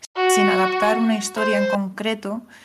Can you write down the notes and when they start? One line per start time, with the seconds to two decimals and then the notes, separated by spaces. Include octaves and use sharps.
0.15 F#4
1.37 C5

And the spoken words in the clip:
sin adaptar una historia en concreto,